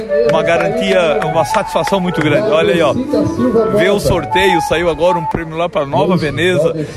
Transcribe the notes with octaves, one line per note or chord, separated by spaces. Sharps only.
D5
D5
E5
F#5
E5
E5
F#5
F#5
G#5
A5
A5
G#5
F#5
A4
B4
E4
G#4
F#4
E4
C#4
D4
E4
F#4
A4
F#5
A5
G#5
A5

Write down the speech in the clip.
uma garantia, uma satisfação muito grande. Olha aí, ó, vê o sorteio, saiu agora um prêmio lá para Nova Veneza,